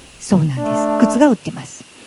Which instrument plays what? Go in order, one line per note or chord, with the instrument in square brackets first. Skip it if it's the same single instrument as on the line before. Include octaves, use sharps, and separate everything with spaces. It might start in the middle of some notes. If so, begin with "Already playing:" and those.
[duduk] A3 [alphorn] D4